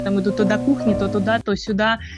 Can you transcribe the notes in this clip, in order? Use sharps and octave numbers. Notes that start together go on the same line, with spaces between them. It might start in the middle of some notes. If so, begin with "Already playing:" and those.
Already playing: B2 D5
C5
B2 D5
D#5
G#2 D5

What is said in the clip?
там иду то до кухни, то туда, то сюда,